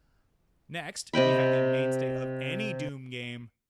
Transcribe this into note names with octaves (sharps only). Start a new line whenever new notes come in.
C3 D#5 G5 B5